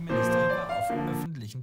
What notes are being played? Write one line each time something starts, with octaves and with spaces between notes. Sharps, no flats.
A#2 F3 A#3 C5
C5
D5
F5
D3 F3 A#3